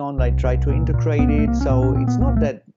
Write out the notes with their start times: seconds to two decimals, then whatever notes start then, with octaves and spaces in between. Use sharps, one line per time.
0.18 C2
0.44 C2
0.69 A#2
0.94 A#2
1.19 C2 B3
1.29 A#3
1.38 A3
1.45 C2 A#3
1.61 C#4
1.70 A#2 C4
1.82 C#4
1.95 A#2 C4
2.08 B3
2.20 C2 B3
2.28 A#3
2.37 A3